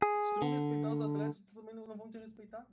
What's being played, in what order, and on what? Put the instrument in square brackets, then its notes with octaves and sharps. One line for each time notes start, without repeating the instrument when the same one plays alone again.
[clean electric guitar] G#4
D3